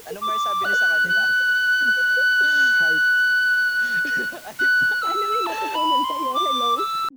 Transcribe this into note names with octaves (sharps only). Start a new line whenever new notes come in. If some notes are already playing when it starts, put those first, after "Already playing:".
D6
F#6
F#6
F#6
E6
A5
B5
C6
D6
E6